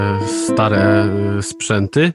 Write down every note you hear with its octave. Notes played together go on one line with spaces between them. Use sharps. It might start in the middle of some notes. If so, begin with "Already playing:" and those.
Already playing: A#4
E4
C4
E4
E4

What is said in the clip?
stare y, sprzęty.